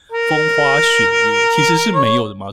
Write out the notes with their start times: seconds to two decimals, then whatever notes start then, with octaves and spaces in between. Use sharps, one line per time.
0.12 A#4
1.93 C#5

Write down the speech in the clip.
风花雪月，其实是没有的嘛。